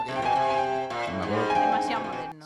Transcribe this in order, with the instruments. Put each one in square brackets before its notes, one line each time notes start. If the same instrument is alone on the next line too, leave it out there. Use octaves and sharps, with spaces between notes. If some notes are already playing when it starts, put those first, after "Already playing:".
Already playing: [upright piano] A5
[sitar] C3
[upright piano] G5
[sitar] B2 [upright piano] G#5
[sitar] C3
[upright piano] G#5
G5
[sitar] A#2
A2
G#2
[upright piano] G#5
[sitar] G2 [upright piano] G5
[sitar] G#2
A2
B2
A#2
B2